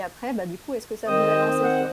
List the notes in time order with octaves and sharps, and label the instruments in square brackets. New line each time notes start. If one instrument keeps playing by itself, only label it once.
[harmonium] D#3 C4 C5 [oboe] D#5
[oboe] F#5